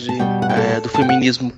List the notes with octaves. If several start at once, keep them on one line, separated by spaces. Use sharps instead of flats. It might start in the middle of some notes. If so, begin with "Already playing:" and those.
A5
B2 G3 B3 G4 G5
F#5
G5
A4 A5
A5
G5
F#5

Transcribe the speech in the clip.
de, é, do feminismo